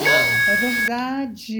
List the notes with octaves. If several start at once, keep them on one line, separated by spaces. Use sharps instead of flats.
G#6 C#7